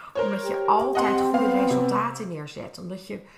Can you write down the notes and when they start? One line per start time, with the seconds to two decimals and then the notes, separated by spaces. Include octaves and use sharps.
0.15 A#4 C5 C#5
0.45 G4
0.95 C4 D#5 F#5 C6
1.34 B3 F5
1.70 C3